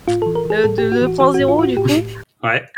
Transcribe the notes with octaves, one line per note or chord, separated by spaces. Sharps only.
A2 F4
E3 A4
A#4
E3 G#4
A2 A4
G4
A2
F#4
E3
F#4
E3 F#4
F#4
A2
F4
A2 F4 F#4
A2 G4
A2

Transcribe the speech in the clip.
euh, de 2.0 du coup. Ouais.